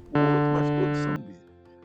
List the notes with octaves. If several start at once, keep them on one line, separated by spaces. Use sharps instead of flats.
D3